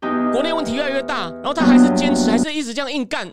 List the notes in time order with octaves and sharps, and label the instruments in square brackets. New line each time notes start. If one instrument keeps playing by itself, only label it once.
[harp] E2 D#4 G4
E2 G2 F#3 A#3 B3